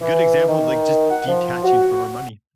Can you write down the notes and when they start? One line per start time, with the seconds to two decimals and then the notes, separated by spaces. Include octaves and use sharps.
0.01 E3
0.48 D#3
1.10 F#5
1.27 F3
1.64 F#4